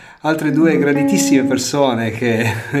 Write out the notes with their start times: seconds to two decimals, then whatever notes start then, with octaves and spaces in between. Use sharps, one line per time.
0.50 C4
0.62 F#3
0.73 F3
0.84 C#4
0.95 C#4